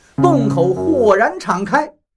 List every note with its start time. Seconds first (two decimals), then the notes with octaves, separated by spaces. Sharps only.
0.18 C#3
0.76 F#2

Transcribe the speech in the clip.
洞口豁然敞开。